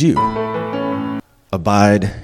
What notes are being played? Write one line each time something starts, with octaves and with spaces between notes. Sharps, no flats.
A2 B5
A3
E3
C#4
A2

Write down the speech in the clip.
you. Abide